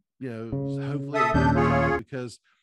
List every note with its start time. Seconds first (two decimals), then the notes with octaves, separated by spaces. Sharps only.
0.52 C#3
1.15 A4 E5 D#6
1.34 D#2 A#2 C#4 D4 G6
1.56 F4 G#4 C#5